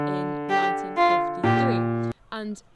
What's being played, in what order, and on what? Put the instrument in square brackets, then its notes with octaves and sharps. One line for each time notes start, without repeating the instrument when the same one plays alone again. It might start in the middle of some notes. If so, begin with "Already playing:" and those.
Already playing: [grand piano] D3
[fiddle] G4
F4
[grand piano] A#2 [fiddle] G4